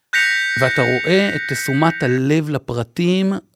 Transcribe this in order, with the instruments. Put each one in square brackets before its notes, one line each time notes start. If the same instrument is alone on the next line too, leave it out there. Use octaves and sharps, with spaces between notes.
[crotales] F#6 G6 A#6 B6 C#7 F7